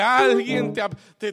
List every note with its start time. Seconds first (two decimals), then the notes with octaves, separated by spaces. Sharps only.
0.19 G4
0.49 D3 G#3 D#4